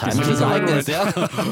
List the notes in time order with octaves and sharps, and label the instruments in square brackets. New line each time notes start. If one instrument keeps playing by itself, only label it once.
[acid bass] G#2
[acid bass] B2 [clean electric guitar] D3
[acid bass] B2
[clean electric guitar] G#3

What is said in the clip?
Thermisches Ereignis, ja.